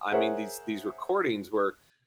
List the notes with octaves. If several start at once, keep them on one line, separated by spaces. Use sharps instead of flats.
G#4 A#4 C5 C#5 E5 F#5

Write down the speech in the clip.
I mean, these these recordings were.